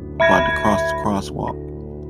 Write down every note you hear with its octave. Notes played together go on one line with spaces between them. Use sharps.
E5 B5 G#6 A#6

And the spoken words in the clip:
about to cross the crosswalk,